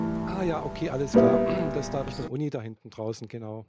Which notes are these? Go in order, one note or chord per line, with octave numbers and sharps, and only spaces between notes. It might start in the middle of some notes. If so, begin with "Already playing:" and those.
Already playing: G2 E3 A3
A#2 G3 B3 E4